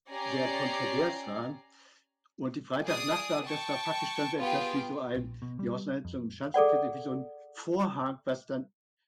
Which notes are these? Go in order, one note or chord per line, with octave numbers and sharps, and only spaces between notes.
C#4 G4 D5 G#5 A#5 C7
G#4 D5 D#6
G5 A5 C#6
B3 F4 G4 G#4 G5
A#1
B2
G3
F2
G#4 A4 D5 F#5